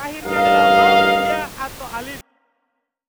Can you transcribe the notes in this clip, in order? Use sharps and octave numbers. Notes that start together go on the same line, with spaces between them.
A1 G2 A#4 D#5 F5